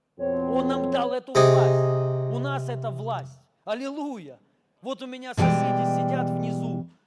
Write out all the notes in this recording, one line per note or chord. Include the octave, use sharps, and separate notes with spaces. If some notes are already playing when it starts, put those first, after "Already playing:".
F2 B2 C4 C#5
C3 D#4 G#4
B2 E3 G3 G#3 G5